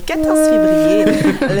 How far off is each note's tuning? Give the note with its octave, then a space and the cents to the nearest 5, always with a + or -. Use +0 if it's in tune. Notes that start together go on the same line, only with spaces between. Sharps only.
D#4 -5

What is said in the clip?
14 février,